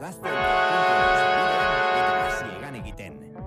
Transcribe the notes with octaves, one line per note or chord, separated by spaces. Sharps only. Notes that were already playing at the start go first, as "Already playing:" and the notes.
G#3 A3 F#4 C#5 F#5